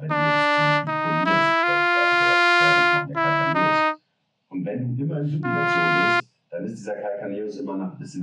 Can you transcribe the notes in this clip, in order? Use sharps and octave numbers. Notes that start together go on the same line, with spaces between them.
D4
D#4
E4
F4
E4
D#4
F4